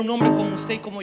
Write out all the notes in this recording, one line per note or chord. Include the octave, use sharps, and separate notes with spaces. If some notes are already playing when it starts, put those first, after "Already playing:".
G#1 D#4 A5